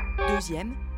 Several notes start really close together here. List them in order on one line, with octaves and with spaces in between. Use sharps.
G4 C#5 G#5